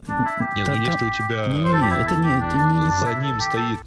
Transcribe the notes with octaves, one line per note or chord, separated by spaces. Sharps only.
D4
E4
G4
C5
A4
G4
E4
A4
G4
D4
D4
D4
D4
E4
A4
G4
A4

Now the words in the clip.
не, та, ну если у тебя не, это не, это не, не за ним стоит